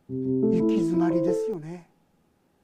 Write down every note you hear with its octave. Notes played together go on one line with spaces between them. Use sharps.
C3
C3
A3
E4
E4
E4
C5
A4